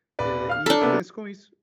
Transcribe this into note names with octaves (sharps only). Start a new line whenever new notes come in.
D#1 B4 D5
F5 F6
D4 A4 A#5
C3 A#3 B3